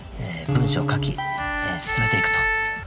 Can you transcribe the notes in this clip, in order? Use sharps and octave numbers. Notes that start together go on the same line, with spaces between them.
C#3 D4 G#4
G5 B5
D4
A4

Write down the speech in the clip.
えー文章を書き、えー進めていくと。